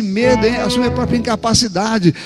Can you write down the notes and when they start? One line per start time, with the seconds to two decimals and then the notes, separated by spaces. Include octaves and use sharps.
0.21 B1 A2 F3 A3 A4
0.52 B3 B4
0.86 E2 C#3 E3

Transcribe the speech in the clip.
medo é a sua própria incapacidade.